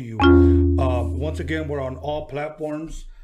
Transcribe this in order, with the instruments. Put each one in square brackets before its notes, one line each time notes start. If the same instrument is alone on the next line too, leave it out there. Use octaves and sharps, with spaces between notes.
[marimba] E2 C#4 F4